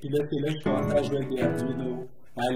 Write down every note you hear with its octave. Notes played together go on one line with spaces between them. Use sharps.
A2 G#3 D4 F#4
C#3 E3 B3 E4